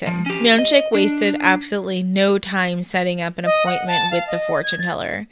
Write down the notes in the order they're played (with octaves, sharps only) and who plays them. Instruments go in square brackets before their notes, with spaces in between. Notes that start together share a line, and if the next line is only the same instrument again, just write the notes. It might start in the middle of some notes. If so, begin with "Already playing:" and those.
[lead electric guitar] F3
C#4 G4
D#5
D4
[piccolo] D#5
F#5
A5
F5
D#5
G#6
A6